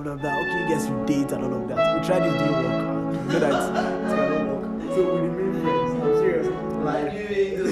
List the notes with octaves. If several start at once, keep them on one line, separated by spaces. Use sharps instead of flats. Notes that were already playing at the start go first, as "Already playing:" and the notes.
F#3 A3 C#4 A5
E3 A3 C#4 E5
E5
F#3 A3 C#4
D#5
E3 B3 C#5
B4
A4
E3 A3 C#4 F#4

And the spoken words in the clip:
blah, blah. Okay, you guys, you date, and all of that. We tried it, didn't work, and we know that it cannot work. So we remain friends. I'm serious. Like, we